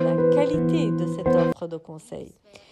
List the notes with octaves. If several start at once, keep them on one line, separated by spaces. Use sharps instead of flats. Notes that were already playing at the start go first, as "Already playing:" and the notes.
Already playing: E3 B3 C5
B4
E3 B3
E3 B3 C5